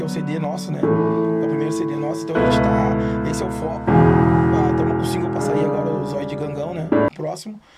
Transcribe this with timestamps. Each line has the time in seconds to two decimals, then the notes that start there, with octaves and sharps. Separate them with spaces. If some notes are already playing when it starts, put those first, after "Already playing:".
Already playing: D3 F#3 B3
0.83 A2 E3 A3
2.35 C#2 B2 A3 E4 B4
3.87 E1 E2 C#3 E3 B3
5.39 C#3 G3 D4
6.92 A2 G3 D4